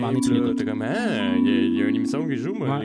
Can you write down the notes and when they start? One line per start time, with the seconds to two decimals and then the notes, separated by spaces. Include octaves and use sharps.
0.08 C#4
0.15 B3
0.24 C#4
0.92 A3
1.20 B3
1.28 C#4
1.35 B3
1.48 E4
1.77 C#4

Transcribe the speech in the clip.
moment donné, tu puis là. T'es comme, ah, il y, a- il y a une émission qui joue, moi, Ouais.